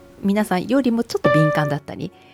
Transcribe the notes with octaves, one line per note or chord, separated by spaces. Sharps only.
D5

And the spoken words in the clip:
皆さんよりもちょっと敏感だったり